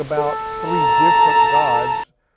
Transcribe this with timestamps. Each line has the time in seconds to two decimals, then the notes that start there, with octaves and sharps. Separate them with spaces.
0.17 A4
0.67 A5 A#5